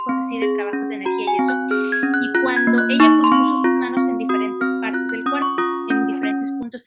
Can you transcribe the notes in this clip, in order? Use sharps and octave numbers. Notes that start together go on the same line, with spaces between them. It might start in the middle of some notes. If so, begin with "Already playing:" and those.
Already playing: C6
C4
G#4
C#4
F#4 A#5
G#5
C4
F#6
G#4 F6
G#6
C#4
F#6
F4 F#6
G#6
A#3
F#6
D#4 C#6
C6
C4 C#6
F4
C4
F#4 D#6
C4 F6
F4 F#6
F#6
C#4 D#6
C#6
F4 D#6
C#4
C#4